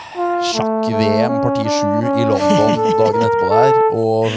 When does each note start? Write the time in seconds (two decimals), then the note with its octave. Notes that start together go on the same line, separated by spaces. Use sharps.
0.17 F4
0.54 A3
0.91 A3
1.28 C#4
1.65 D4
2.02 C#4
2.39 D4
2.76 A4
3.13 A#4
3.50 A4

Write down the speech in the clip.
sjakk-VM parti 7 i London dagen etterpå der, og